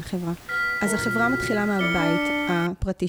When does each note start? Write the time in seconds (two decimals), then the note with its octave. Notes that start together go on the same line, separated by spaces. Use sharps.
0.49 B3 F6 B6
0.83 D#3 A3
1.00 F2 B2
1.79 F2 E4 D5 C#7 G7
1.97 D4